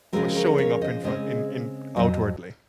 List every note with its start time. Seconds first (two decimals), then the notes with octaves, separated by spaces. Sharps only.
0.13 C#3 F3 G#3 C4 F#4 A#4
0.35 A#4 C#5
0.58 A#4 C#5
0.81 C5 D#5
1.04 C#3 G#3 C4 C5 D#5
1.96 F2 D#3 F#3 C5 D#5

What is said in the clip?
was showing up in front, in, in outwardly.